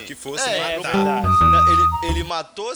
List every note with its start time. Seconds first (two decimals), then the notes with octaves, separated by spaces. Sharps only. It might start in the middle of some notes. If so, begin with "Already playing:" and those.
0.94 G3 A5
1.24 F#2 D#6
1.41 E2
1.92 A#5
2.09 D2